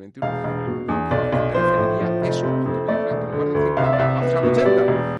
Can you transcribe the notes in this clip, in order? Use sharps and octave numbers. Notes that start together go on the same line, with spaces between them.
E1 F5
E1
B2
E2
B1 D5
B1
F3 C5
A2
F3
F1
C3
F2
A3 D5
E1
D3
D2
C2 F5
E5
D5
C2 E5
B3
B2
E5
G3 D5
E1